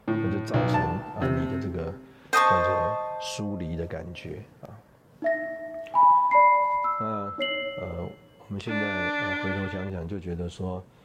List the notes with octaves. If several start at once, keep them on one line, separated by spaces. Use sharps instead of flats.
A2
B1
A5
C3
C5 D#5 A5 C#6
D#4 E5 A#6
G#5 B5
D5 A5 B5 C7
E6
D#4 C#5 C7 F#7
D4